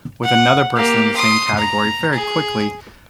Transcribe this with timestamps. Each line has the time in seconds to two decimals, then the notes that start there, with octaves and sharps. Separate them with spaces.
0.24 F#5
0.76 A#3 G4
1.16 C6 D#6
1.57 A#5
2.13 G#4